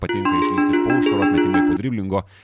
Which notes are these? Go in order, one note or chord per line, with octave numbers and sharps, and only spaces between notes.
F4
D4 C6
G#4
D4
F4
D4
G#4
D4
F4
D4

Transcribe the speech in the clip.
patinka išlysti iš pauštvaros, metimai po driblingo,